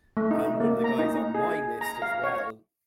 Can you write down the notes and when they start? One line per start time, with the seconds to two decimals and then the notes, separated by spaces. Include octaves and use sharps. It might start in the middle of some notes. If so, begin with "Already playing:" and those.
0.17 A3
0.31 D#4
0.60 A#3
0.84 A#5
0.99 D#4
1.35 G#4
1.81 A#5
2.02 F5
2.24 C#5